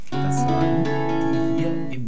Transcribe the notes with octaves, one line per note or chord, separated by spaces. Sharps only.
C#3 F#4
B3
E4 A4
E3
E3 A4 C#5
C#4
A3
E3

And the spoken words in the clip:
das Sagen, die hier im